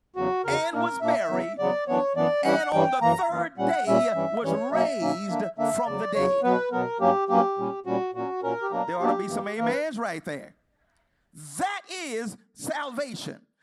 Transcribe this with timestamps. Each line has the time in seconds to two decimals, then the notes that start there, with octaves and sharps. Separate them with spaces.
0.16 E2 C#3 F#3 F#4
0.44 E2 C#3 F#3 A#4
0.73 A#2 A#3 D4 A#4
1.01 A#2 A#3 D4 E5
1.30 E2 C#3 F#3 B3
1.58 E2 C#3 F#3 B3 D5
1.87 F#2 E3 B3 D4 C#5
2.15 F#2 E3 B3 D4 D5
2.44 G2 E3 G3 C#4 F#5
2.73 G2 E3 G3 C#4 G5
3.01 F#2 E3 A#3 A#5
3.29 F#2 E3 A#3
3.58 A#2 G3 C#4 F#5
3.87 A#2 G3 C#4 E5
4.15 G2 E3 G3 C#4
4.43 G2 E3 G3 C#4 C#5
4.72 B2 F#3 A#3 C#4 E5
5.01 B2 F#3 A#3 C#4
5.30 D3 A#3 D4
5.58 D3 A#3 D4 E5
5.86 E2 C#3 F#3 D5
6.15 E2 C#3 F#3 C#5
6.43 B2 F#3 B3 B4
6.72 B2 F#3 B3 A#4
7.00 G2 F#3 A#3 C#4 G4
7.28 G2 F#3 A#3 C#4 G4
7.58 A#2 G3 C#4
7.86 A#2 G3 C#4 F#4
8.14 A#2 F#3 C#4 F#4
8.43 A#2 F#3 C#4 A#4
8.62 G4
8.71 B2 F#3 A#3 D4 A#4
9.00 B2 F#3 A#3 D4 G4
9.29 G2 E3 A#3
9.57 G2 E3 A#3 A#4
9.67 B4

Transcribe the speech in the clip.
and was buried, and on the third day was raised from the dead. There ought to be some amens right there. That is salvation